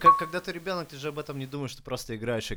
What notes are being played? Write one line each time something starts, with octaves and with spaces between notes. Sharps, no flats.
C#6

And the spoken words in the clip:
как- как- когда ты ребенок, ты же об этом не думаешь, ты просто играешь и